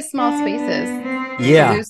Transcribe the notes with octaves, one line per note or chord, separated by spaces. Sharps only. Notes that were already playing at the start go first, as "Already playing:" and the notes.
D4
B3
C4
D#3 F4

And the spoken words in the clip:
small spaces. yeah,